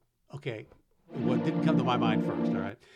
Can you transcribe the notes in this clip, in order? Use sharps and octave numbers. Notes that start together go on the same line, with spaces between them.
E3 F3 A#3 D4